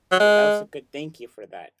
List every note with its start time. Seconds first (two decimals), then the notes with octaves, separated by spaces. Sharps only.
0.11 F#3
0.20 G#3